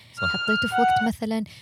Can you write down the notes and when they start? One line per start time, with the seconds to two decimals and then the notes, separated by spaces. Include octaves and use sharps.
0.19 F6
0.72 F#5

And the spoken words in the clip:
صح. حطيته في وقت مثلا